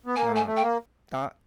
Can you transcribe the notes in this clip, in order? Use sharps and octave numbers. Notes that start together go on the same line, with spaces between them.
B3
A#3 G#5
A3 G#5
A3
G5
A#3